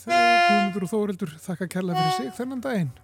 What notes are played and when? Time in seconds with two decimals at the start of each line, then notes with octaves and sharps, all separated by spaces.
0.10 F4
1.92 F#4